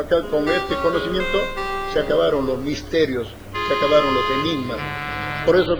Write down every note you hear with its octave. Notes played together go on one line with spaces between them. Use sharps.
G#3
G4
C#4
G#3
C5
G4
C#3
F4 G#4
D3